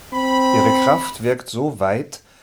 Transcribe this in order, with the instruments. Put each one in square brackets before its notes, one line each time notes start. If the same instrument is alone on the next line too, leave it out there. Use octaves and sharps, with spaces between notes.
[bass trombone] C4 [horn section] B5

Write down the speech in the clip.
Ihre Kraft wirkt so weit,